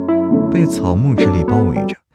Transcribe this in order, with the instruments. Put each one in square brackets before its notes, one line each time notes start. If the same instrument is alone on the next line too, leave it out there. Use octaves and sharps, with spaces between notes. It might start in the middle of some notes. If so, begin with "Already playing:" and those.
Already playing: [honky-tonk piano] F#2 A3
[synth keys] E4
[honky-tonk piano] F#2 D3 A3
[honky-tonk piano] F#3 C4 F#4 A4 [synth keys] D4
[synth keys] B3
G3